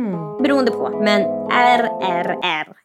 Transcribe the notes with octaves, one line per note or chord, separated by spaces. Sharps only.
G#3
G#2
B3
E3
G#2
A3
F3
C3
G#3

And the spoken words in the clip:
Beroende på. Men R, R, R.